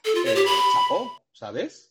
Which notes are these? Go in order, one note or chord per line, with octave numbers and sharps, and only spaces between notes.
A4
F4
C#5
G4
B5